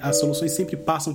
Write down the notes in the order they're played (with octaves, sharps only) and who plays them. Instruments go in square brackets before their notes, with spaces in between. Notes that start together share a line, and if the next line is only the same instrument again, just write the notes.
[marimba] D#4 B4 D5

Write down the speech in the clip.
as soluções sempre passam